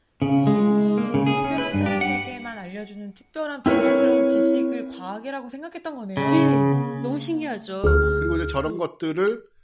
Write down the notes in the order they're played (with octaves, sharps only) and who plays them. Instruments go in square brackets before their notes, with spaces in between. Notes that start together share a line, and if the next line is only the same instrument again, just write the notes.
[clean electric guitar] C#3
G#3
A#3
C#3
G#4
C#4
B4
G2
G4
F#5
[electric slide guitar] C4 E4 A#4 B4 C#5
[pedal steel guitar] C#3
[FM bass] D2 [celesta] G#4 F6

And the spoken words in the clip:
신이 특별한 사람에게만 알려주는 특별한 비밀스러운 지식을 과학이라고 생각했던 거네요. 예. 예. 어. 너무 신기하죠. 그리고 이제 저런 것들을